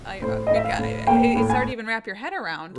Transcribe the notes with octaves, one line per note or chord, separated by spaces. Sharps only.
A2 C5
A2 D#5
E5
F5
A2
A#3 G5
A2
G#5